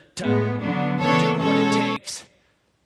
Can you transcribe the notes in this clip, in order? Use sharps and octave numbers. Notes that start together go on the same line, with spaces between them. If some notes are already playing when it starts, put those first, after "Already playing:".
A2 G#3 B3
D3 F#3 B3 D4
C#3 E3 B3 D4 A4 C#5
B2 G#3 C#4 A4 C#5